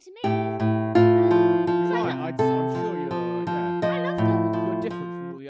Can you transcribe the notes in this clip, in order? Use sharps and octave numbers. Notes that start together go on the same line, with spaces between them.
A2 G4
A2
A2 F4
F3
F3
C3
C3 A4
F3
F3
F3
F3 D#5
A2
F3
F3